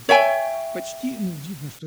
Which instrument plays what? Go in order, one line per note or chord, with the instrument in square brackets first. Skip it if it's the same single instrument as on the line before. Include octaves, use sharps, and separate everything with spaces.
[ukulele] C#5 E5 G5 G#5